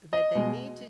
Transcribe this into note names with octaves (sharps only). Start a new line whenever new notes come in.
D#5
B2 G#3